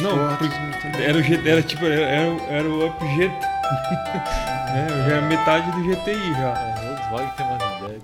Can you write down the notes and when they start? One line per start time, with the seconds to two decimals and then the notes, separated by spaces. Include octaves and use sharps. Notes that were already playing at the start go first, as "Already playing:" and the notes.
Already playing: D5
0.09 E4
0.30 F#4
0.51 F#4
0.73 F#4
0.93 C5
1.13 F#5
1.35 F#4
1.55 F#5
1.76 F#4
1.96 G4
2.18 C5
2.38 G5
2.59 C5
2.80 G4
3.01 C5
3.22 G4
3.43 G5
3.63 E5
3.84 G5
4.05 D4
4.26 E5
4.47 G5
4.67 G5
4.89 E5
5.10 D4
5.31 A4
5.51 G5
5.72 E4
5.92 E5
6.13 A4
6.34 G5
6.55 G5
6.76 E5
6.97 G4
7.17 G4
7.38 G4
7.60 D5